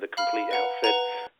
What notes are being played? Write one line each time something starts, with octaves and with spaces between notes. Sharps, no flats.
F5 B5 F6
B4 F#5 A#5
B4 F#5 A#5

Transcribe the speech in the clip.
the complete outfit,